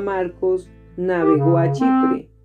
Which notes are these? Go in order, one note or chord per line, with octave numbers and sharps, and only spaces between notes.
G4
C#3
C4